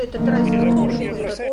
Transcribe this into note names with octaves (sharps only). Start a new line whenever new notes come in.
D3 D#3 F#3 A#3